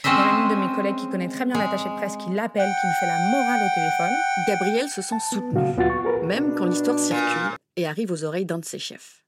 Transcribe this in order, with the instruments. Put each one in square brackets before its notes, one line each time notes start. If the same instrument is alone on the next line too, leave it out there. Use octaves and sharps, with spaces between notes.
[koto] G#3 C4 C#4 C5 D#5 E5
G#3
[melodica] F#5 G5
[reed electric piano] A5
B3
A#2 C#3 F#3 F#4 F5
D2 B3 F4 F#4 F#5 A6
C#6
G#4 A#4 B4
[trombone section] B2 D4
[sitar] A#2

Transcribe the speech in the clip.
Il y a même une de mes collègues qui connaît très bien l'attaché de presse qui l'appelle, qui lui fait la morale au téléphone. Gabriel se sent soutenu même quand l'histoire circule et arrive aux oreilles d'un de ses chefs.